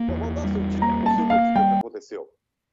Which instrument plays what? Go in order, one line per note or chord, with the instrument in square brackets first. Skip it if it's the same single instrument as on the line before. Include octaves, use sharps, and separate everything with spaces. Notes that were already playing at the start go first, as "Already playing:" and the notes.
Already playing: [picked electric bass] A#3
E2
G3
[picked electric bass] A#3 [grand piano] A#5
[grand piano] A5
[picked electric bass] A#3
[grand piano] F5
[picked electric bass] G3 [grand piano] G5